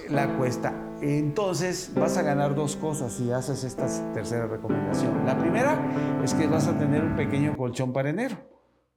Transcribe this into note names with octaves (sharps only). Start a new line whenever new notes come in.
E3 A3
G3 C4
E3 A3
D3 G3
C3 E3
A2 D3
C3 E3
C3
D3
C3
D3
C3
D3
G2 C3
A2
G2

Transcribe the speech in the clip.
La cuesta. Entonces vas a ganar dos cosas si haces esta tercera recomendación. La primera es que vas a tener un pequeño colchón para enero.